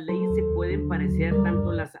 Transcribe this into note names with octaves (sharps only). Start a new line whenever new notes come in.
F#3 A4 C5
D#2
D#2
D3
F#3
D#2
G3 A#4 D5
G2